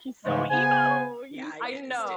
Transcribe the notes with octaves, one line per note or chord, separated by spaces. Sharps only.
G#2 C#3 E3 F3 G#3 A3
C#3 B3 C5 G#5